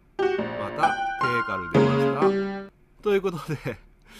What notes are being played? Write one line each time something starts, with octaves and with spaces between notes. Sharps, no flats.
F#4 G4
A#1
G5 F#6
C6 F6
C#3 G#3 A#3
G3